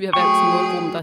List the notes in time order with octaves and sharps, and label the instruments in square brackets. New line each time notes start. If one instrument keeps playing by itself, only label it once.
[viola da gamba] F#3 A3 G#4 [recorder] G5 [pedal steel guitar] C#6